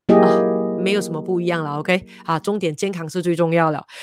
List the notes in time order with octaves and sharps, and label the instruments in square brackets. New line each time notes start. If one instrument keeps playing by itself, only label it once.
[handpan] F#3 A#3 E4 G4 G#4 D#5